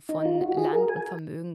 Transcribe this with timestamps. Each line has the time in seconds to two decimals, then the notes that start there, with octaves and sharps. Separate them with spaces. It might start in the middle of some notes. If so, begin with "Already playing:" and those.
0.09 D#4
0.25 F4
0.41 F#4
0.57 G#4
0.73 A#4
0.89 G#5